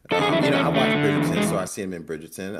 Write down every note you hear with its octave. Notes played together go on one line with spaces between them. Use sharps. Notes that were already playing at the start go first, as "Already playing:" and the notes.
D3 A4
G#4
E2 E4
D4
E2 C#4
D3 A3
D3
E2
E2 G#3